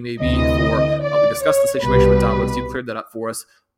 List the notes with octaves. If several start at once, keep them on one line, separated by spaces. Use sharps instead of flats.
D2 C3 E3 D#5
D5
C#5
C2 B2 G3 B4